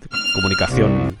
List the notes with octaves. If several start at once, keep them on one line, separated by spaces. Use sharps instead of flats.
F6
C2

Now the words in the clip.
comunicación?